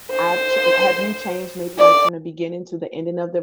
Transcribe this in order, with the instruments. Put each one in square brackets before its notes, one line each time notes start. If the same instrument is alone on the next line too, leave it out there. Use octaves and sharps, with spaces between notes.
[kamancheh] C5
D5